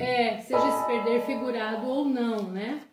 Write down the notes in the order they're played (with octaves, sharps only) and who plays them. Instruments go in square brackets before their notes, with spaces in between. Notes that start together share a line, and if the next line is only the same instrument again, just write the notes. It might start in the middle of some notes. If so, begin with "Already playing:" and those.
[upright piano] A4 D5 D#5 G#5 B5 E6